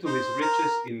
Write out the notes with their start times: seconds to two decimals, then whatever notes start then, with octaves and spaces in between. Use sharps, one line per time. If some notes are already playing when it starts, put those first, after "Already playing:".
0.05 D#4 C5
0.41 A#4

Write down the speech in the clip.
to his riches in